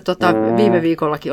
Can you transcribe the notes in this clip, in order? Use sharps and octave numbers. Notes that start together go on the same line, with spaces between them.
A2
A#2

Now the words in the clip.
tota, viime viikollakin